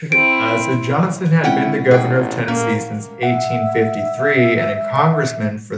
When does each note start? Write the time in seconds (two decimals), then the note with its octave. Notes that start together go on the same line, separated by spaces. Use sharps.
0.12 C4 E4 D7
1.44 G#3 C4 C#4 E4 F4 F#5 G5
1.91 A1 G#4 F#5 G5
2.48 A#2 A#3 C#4
3.23 E5 F#5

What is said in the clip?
Uh, so Johnson had been the governor of Tennessee since 1853 and a congressman for